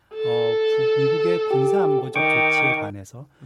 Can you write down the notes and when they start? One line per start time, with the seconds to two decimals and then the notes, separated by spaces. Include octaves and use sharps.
0.14 A4
1.51 G4
2.16 D#3 G5 C#6 D6